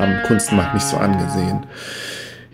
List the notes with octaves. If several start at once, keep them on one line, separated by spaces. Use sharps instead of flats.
A#3
C#3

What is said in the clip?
am Kunstmarkt nicht so angesehen.